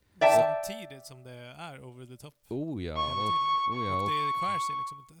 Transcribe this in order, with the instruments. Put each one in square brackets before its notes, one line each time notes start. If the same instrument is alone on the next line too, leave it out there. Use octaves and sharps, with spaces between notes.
[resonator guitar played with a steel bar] D5 E5 G5 A5
[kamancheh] C#6
C#6